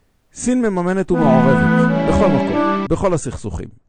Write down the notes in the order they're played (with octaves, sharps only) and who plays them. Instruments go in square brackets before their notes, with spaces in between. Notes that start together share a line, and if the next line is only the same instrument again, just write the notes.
[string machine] E3 A3 [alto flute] B3
[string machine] G3 E4 [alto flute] C#4
[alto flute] D4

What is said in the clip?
סין מממנת ומעורבת, בכל מקום, בכל הסכסוכים,